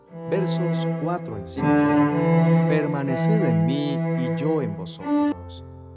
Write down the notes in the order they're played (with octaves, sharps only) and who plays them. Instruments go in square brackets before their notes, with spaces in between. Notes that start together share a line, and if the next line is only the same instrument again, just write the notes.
[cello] E3
D3
E3
E3
E3
D4